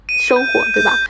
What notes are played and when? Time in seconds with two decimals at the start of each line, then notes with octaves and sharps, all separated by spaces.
0.09 D#7
0.36 G6
0.74 G6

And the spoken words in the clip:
生活，对吧？